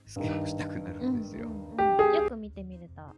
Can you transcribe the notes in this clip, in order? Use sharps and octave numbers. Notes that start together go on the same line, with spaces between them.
G2 D#3
G4
G#4